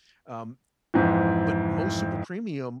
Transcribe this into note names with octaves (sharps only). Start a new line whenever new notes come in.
F2 G#2 E3